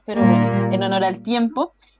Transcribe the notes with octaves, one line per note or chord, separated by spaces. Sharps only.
A#2 G3 A#3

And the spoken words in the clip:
pero bueno, en honor al tiempo,